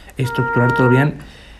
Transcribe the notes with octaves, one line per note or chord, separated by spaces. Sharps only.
A#4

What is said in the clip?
estructurar todo bien